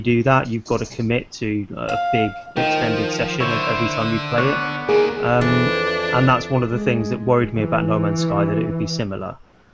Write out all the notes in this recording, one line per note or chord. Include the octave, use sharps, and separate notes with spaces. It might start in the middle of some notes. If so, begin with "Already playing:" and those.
F5
D#3 F3
D3 E4 C5 C#5
B3 C#5 D6 F#6
D#2 D#3 A#3 G#4
F2 E3 D4
G#3
E3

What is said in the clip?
do that. You've got to commit to a big extended session every time you play it. Um, and that's one of the things that worried me about No Man's Sky, that it would be similar.